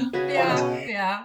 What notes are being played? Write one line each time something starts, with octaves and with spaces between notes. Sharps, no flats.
C#3 F#4 G#4 B4
B2 C#4 D#5